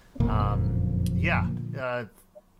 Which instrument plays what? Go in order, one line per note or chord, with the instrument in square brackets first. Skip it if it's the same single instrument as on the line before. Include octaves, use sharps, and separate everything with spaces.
[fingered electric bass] F#1 F2 A#3 [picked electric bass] A#2 D3 F3